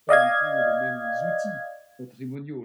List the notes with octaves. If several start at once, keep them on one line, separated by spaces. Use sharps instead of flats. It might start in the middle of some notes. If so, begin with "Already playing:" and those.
D5 D#5 F5 G#6